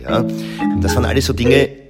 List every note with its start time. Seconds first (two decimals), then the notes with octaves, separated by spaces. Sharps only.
0.08 E3 A3 E4 C#5
0.59 G#3 D4 G#5
0.87 E2 G#4 A5 F#6 G6
1.44 C4 F#4 A#4 B4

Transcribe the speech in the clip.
Ja. Das waren alles so Dinge,